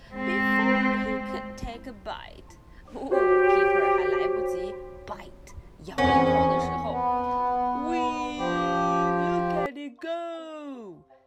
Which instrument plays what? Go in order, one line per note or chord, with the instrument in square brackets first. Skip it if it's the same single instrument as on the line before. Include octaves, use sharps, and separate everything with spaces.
[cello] G#3 C4
[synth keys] F#4 C5 C#5 [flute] G4
[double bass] E2 [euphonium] C4 [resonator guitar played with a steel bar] C#4 [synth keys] A#4 F#5 G#5
[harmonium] B3
F3 G4